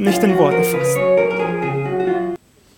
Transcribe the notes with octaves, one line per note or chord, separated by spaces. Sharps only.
F#2 F4
F#2 F#4
F3 A#4
C#3 B4
F#2 C#5
F#2 A#4
A#4
F3 G#4
C#3 G#4
F#2 F#4
F#4
F#2 F4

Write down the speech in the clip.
nicht in Worte fassen.